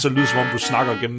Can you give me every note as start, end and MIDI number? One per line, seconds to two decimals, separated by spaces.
0.16 0.51 54
0.16 0.51 61
0.16 0.57 69
0.16 0.57 74
0.61 0.93 59
0.61 1.01 61
0.61 0.93 63
0.61 0.93 70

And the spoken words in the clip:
så det lyder som om, du snakker gennem